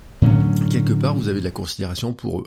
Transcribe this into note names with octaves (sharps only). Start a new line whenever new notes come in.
A2 D3 F#3 C#4